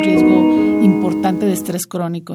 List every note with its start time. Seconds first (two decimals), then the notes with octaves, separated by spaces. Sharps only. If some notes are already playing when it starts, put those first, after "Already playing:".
Already playing: G#3 D#4
0.14 B3 F#4
0.57 G#3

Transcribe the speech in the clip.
riesgo importante de estrés crónico.